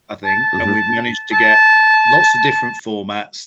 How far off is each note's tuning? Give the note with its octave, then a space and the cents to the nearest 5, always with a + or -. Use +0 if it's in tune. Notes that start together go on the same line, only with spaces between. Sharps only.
A5 -15
A5 -20